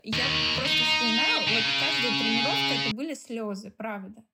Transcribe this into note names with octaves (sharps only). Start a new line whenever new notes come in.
D#2
D#4
C#3